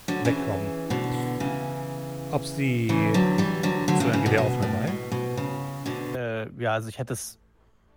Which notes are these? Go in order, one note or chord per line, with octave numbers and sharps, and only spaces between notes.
D3 F#3
C#3 E3
B2 D3
C#3 E3
C#3 E3
D3 F#3
E3 G3
D3 F#3
D3 F#3
C#3 E3
C#3 E3
B2 D3
B2
A2
B2
B2
C#3
B2 D3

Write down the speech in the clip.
wegkommen. Ob Sie. Hast du dein Gewehr offen dabei? Äh, ja, also ich hätte es